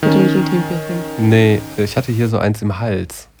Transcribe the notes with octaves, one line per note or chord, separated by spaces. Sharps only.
D#3 C#4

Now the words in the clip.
Bitte nicht Intim-Piercing. Nee, ich hatte hier so eins im Hals.